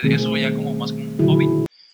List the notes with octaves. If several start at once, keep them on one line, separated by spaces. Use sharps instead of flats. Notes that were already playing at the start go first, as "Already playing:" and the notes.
B2 D#3 G3 A3 C4 G#4
A#2 D3 D#3 F#3 E4 G#4